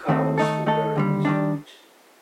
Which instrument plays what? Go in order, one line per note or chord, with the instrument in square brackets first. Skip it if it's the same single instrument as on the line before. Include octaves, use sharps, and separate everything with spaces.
[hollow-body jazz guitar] D#2 D#3 A3 C4
D#3 A3 D#4 A4
D#3 A3 D#4 A4
D#2 D3 G3
D#3 G3 D4